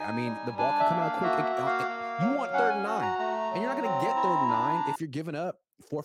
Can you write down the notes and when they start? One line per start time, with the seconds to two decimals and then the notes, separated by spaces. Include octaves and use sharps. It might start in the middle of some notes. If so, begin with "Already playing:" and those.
Already playing: D#4 G#5
0.25 G3
0.58 D4 G#5
0.80 E5
0.91 A#3
1.01 F5
1.23 F#4 E5
1.44 E5
1.55 A#3
1.66 F5
1.88 A#3
2.21 F#3
2.53 C#4 F#5
2.70 G#5
2.86 F#4
3.02 A#5
3.19 A3 A#5
3.51 F#3
3.84 C4
4.16 E4
4.48 D4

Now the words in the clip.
I mean, the ball can come out quick. Uh, You want third and nine, and you're not going to get third and nine if you're giving up four or